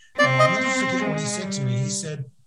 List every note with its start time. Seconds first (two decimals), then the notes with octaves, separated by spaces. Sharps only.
0.18 C4 D5
0.39 D#5
1.01 G#3
1.42 G3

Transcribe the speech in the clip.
And I'll never forget what he said to me. He said,